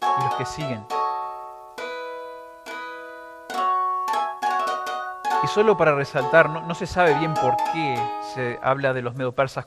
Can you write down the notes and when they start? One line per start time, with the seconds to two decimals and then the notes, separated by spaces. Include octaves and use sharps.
0.02 F#4 A4 C#5 E5 G#5
0.21 G#5
0.31 D#5 F#5
0.60 E5
0.90 F#4 A4 C#5 D#5
1.78 E4 B4 D#5
2.66 E4 B4 D#5
3.50 F#5
3.54 F#4 C#5 E5
4.08 A5
4.13 E5 G#5
4.42 F#4 G#5
4.46 C#5 F#5
4.59 E5
4.67 D#5 F#5
4.86 D#5 F#5
5.25 G#5
5.30 F#4 A4 C#5 F#5 A5
6.18 F#4 A4 C#5
7.07 D#4 G#4 D#5 F#5 A5
7.36 E5 G#5
7.59 A5
7.65 E5 G#5
7.95 D#4 G#4 D#5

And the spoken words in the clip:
y los que siguen. Y solo para resaltar, no, se sabe bien por qué se habla de los medopersas